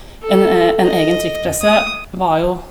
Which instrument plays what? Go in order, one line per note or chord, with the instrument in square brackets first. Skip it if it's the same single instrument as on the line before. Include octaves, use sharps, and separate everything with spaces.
[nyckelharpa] A4
D#5
D#6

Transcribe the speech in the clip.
en, eh, en, egen trykkpresse var jo